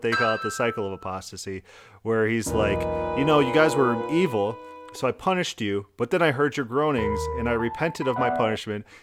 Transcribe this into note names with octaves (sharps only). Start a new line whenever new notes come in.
E6 G6
E1 B1 A#2 C#4 D#4 B4
D#2 A#4 B5
A5
B5
B3 D5 E5 F#5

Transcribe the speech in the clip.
they call it? The cycle of apostasy, where he's like, you know, you guys were evil, so I punished you, but then I heard your groanings, and I repented of my punishment,